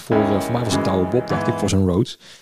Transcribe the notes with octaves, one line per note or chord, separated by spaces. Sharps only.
D#2 C#3 G#3 C#4 E4
F#2 C#3 E3 G#3
G#2 E3 B3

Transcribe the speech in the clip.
Voor, eh, voor mij was het Douwe Bob, dacht ik, voor zijn Rhodes.